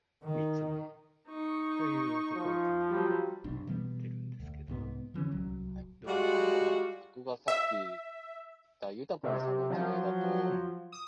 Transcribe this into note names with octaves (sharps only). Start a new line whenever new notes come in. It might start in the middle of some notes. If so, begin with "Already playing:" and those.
D#3
D#4 C#6
F3
F#3 G3
F#1 B1 C3 D4
B2 E3 G3 B3
D2
C2 G#2 B3
D3 E3 G#3 C#4
D1 C2 F#3
G3 G#3 F4 F#4
E5
C3
F3 F#3
D#6